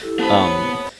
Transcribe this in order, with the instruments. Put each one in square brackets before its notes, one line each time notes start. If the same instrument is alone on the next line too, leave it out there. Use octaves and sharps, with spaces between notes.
[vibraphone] E4 G4 A4
[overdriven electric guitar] B3 B5 [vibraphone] C5 A5
[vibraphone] C#5